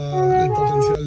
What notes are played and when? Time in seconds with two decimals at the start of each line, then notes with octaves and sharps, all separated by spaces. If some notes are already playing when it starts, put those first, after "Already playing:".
0.12 F#4
0.49 G#4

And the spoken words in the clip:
a, el potencial